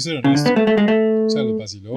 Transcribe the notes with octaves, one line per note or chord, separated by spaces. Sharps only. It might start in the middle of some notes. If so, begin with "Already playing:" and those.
C#3
D3
B3
A3
A3
G#3
A3